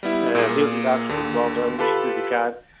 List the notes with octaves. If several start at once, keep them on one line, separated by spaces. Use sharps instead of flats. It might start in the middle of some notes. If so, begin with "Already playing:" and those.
G3 B3 E4
A#2 A#3 G#4
D#2 D3
F4 G4 A4 B4 B5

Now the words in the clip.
a realidade sobre a qual vamos dedicar